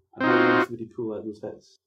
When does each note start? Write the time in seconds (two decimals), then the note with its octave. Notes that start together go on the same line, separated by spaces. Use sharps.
0.21 C4
0.24 D#4
0.27 F4
0.30 F#4